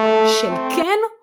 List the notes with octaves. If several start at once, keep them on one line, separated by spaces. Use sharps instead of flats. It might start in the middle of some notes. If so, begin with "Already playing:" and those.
Already playing: A3
C4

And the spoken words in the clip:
של כן